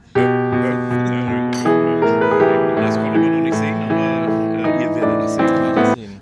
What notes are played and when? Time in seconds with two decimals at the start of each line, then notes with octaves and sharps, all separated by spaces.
0.15 B2 G4
0.52 B2
0.91 B2
1.28 B2
1.65 E3 G#4
2.02 A2 A#4
2.21 B4
2.31 G#4
2.40 E3 G4
2.77 A2
3.15 E3
3.52 A2
3.90 E3
4.27 A2
4.64 E3 D#4
5.01 A2 D4
5.39 E3 C4
5.76 A2 B3